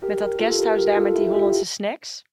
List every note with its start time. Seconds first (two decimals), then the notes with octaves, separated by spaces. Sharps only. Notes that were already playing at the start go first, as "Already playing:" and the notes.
0.02 G4 A#4
0.20 G4 A#4
0.39 F4 A4
0.59 G4 A#4
0.77 G4 A#4
0.96 F4 A4
1.15 E4 G4
1.34 G4
1.43 F4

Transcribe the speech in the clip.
Met dat guesthouse daar met die Hollandse snacks.